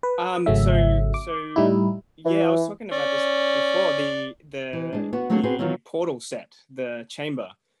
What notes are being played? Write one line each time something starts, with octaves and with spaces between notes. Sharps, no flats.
B4
G#1 C#3 F#3 A3 C#4 E5
D6
A2 G3 D#4 E4
E3
C#4 D5
E3
G#3 D4
B3 F#4
F#3 A3 A#3 D4 F#4 G#4
C4 F#4 G#4 B4
D#3 E3 F#3 B3 D#4 F4